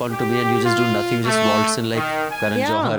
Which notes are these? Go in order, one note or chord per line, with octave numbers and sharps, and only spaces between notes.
G4
F4
A3
D#3
G#5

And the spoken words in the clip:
onto me and you just do nothing. You just waltz in like Karan Yeah, Johar.